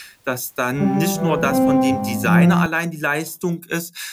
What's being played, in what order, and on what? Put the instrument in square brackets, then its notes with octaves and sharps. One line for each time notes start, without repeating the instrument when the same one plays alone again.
[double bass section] G3
E3
C4
G#2
F3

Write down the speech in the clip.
dass dann nicht nur das von dem Designer allein die Leistung ist.